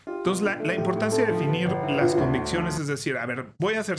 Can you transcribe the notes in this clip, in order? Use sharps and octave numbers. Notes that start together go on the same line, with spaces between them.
F4 G4
B2
D4
A3
A2 G4
A2
C4 A4
F3
B3
G1
E3
G2 F4
F4
D2 E4
D2
F3 F4